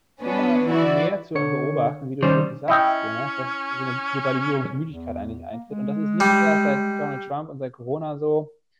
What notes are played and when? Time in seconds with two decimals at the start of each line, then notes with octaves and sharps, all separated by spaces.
0.21 B3 C#4 D4 B4
0.68 E3 E4 F#4 D5
1.35 D3 C#5 C#7
2.23 D#3 G3 C#4 C5 D5
2.68 C#4 E4 D#5 G5
4.91 E2
5.52 A#3
5.70 G#3
6.20 G3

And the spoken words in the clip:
immer mehr zu beobachten, wie du schon richtig sagst, Jonas, dass so eine Globalisierungsmüdigkeit eigentlich eintritt. Und das ist nicht erst seit Donald Trump und seit Corona so,